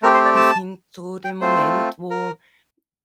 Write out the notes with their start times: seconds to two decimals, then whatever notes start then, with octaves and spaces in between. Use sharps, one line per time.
0.02 A3 C4 G4 A#4
0.14 C5
0.25 D5
0.37 A5
1.24 G5
1.41 A3 C4 F4 C5
2.11 A#4